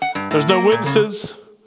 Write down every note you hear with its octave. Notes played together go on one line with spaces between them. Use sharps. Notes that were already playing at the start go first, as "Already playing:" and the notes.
F#5
G2
A2
A#3
A#2
C#3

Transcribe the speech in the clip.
there's no witnesses,